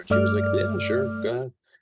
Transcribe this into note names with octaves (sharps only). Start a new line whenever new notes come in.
G2 A3 D5 D6 F6